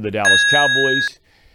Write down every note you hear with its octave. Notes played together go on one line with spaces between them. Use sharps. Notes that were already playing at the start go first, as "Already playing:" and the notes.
G#6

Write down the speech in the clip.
the Dallas Cowboys.